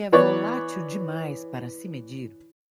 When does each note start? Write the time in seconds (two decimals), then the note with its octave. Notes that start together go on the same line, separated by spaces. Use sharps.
0.12 E3 B3 C#5 D5